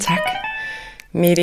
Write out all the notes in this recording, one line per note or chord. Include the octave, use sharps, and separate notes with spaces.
B5
D#5
F#5
G5
A5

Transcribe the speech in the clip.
tak. Mette,